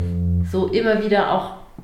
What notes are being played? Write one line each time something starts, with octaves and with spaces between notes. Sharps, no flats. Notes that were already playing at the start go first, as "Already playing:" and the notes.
Already playing: F2